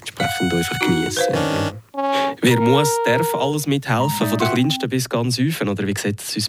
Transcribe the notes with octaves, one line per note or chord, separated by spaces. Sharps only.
F5 F#5
D#4 F#4
B4 C5 F5
D#3 C#4 D4
C#4
A#4
G#2 A#5
G#3 D#4 D5 E5
F4 F#4 B4 E5 F#5 G5
C4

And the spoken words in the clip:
entsprechend einfach genießen. Genau. Wer muss, darf alles mithelfen, von der kleinsten bis ganz häufen, oder wie sieht das